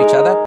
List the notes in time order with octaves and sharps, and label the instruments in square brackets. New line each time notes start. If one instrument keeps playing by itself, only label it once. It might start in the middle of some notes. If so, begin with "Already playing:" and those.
Already playing: [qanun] G#3 D#4 A#4 [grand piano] G#4